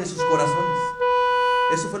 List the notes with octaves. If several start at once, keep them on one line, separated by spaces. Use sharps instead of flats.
B4
B4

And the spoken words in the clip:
en sus corazones. Eso fue